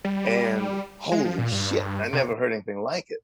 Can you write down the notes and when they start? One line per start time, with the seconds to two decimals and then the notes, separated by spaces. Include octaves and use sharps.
0.04 G3
1.12 G#3
1.25 F3
1.38 A#2
1.52 G2
2.13 C3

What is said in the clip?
And holy shit, I never heard anything like it.